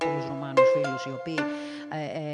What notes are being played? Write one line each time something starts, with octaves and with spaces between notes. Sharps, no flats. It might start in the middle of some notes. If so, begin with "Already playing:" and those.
E3
C5
F5
D4